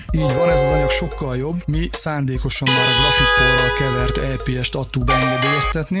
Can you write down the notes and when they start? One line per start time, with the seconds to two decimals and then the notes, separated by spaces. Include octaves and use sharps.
0.18 C#4 F#4 G#4 C5
2.68 G#4 B4
5.08 D#5 F5 G5 D6
5.42 G#4 C#5